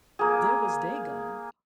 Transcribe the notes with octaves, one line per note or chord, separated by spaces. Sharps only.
A#3 G#4